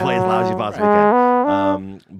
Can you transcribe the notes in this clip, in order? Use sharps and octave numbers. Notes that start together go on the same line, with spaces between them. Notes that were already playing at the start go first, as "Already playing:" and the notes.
Already playing: F#3
G#3
B3
D4